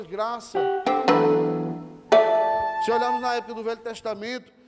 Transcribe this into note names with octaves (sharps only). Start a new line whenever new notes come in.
G4 F#5
D3 C4 G5
E2 D3 F#3 A3 B4
F3 A3 D5 E5 A5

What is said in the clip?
graça. Se olharmos na época do Velho Testamento,